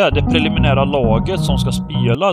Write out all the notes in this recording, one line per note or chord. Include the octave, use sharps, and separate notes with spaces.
F#1 F#2 C#3
B3
G#3
B1 B2 F#3
F#1 F#2 C#3 G#3
F#3
F#3
D#3
B1 B2 F#3
B2 F#3